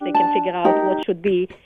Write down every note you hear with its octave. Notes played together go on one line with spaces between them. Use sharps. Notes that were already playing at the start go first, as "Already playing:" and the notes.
Already playing: D4 G4
A5
D#4 G4 A#4